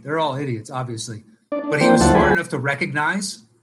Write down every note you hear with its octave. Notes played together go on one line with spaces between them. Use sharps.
D4 D5
D4
F3 A#3 C4 C5 G5
D2 F#3 E4 F4 F#5 A5
G#4 D5 G#5 B5